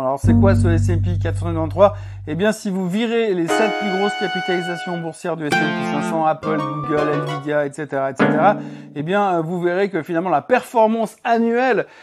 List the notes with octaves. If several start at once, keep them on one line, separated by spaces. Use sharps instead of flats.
G1 A#3
D#4 F4 G#4 F#5
F3 A3 G5
G#3 C5 F5 D6
D#4 C#6
B3 B4
F4 F#4 C#5 D#5 G#5 C6
D3 F#4 B4
F5 F#5 B5 C#6
D3 G#3 A#3 B3 C#4 D4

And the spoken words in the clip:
Alors c'est quoi ce S&P 493 Eh bien si vous virez les 7 plus grosses capitalisations boursières du S&P 500, Apple, Google, Nvidia, etc., etc., eh bien vous verrez que finalement la performance annuelle